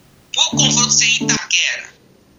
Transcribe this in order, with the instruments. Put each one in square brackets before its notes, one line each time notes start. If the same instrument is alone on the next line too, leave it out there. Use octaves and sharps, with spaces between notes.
[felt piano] D2 D3 A3
D3 A3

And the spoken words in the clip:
por confronto sem Itaquera,